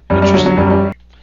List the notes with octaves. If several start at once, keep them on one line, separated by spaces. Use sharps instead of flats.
F#2 G3
G3
D3 F#3
F#3
F#2 G3
G3